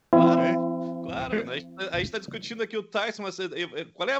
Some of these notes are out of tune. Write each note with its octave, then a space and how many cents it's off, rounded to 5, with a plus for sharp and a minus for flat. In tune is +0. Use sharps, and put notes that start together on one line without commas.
F3 -45 C4 -25 E4 +30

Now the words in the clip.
Claro, É? Claro. A gente, a gente tá discutindo aqui o Tyson, mas eh, eh, qual é a